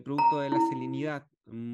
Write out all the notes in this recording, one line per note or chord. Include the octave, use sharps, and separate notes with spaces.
A#5
E4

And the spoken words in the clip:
Producto de la salinidad,